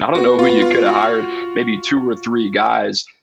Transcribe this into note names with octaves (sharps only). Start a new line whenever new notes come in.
B3 F#4
F4
F4
F#4